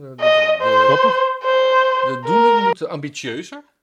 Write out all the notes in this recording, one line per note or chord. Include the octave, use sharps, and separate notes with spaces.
D#5
C5
C5
A#4